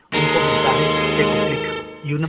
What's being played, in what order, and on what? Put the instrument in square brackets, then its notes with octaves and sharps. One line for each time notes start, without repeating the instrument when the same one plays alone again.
[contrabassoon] D#2 [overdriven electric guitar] G#3 [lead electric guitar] A4 A#4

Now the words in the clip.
un porcentaje se complica y un